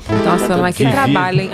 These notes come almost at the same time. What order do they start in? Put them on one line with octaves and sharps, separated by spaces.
E4 A4 G#3 G4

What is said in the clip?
Puta, Nossa, mas que trabalho, hein?